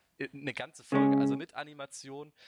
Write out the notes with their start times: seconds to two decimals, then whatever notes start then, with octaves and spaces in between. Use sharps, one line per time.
0.92 C#3 G#3 C#4